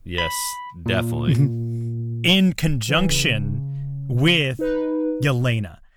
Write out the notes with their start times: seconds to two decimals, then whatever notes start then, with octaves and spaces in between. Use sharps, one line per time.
0.18 B5
0.86 A#2
2.89 E3
3.08 C#3
4.59 D#4 B4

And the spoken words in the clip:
Yes, definitely. Mm-hmm. In conjunction with Yelena.